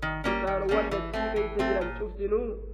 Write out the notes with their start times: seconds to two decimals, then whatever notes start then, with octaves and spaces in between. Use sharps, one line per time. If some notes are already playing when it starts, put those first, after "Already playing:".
0.02 D#3
0.24 G3 A#3 C#4
0.47 D#3
0.69 G3 A#3 C#4
0.91 E3
1.13 A3 C4
1.36 E3
1.59 A3 C4
1.81 A#2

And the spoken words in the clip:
isaanowwan dachii keessa jiran cuftinuu